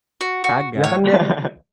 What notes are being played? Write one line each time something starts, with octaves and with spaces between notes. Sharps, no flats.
F#4
F#4
C#5